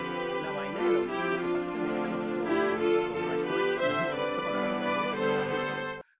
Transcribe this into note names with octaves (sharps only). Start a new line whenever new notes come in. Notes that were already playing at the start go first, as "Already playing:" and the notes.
Already playing: D3 F3 C4 G4 B4
G3 D4
F4 A4
F3 C4 E4 G4
D4 F4
D3 F3 A3 C4
D3 F3 A3 D4 E4 G4
F4 A4
D3 F3 B3 D4 F4 A4
G4 B4
D3 G3 C4 C5 E5
B4 D5
E3 G3 B3 D4
B4 D5
D3 G3 B3 A4 C5
A4 C5